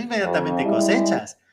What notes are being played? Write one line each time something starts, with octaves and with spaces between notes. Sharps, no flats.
F2
G3 G#3 E4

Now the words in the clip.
inmediatamente cosechas.